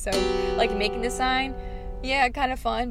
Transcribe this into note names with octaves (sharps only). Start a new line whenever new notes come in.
F#3 B3 G4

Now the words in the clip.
so like making the sign yeah, kind of fun,